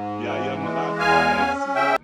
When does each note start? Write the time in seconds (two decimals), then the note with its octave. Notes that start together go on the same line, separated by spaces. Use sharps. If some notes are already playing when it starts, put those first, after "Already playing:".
Already playing: G#2
0.23 E3
0.61 G#3
0.99 E2 F5 G#5
1.37 C#4
1.75 C#3 E5 G5